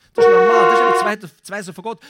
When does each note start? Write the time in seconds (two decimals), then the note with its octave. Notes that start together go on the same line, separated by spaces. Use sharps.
0.18 F#4 A#4
0.47 F4